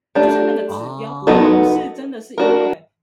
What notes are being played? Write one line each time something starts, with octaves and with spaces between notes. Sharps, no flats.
A3 D4 G4
F#3 B3 D#4 F#4 A4
D4 F#4 A#4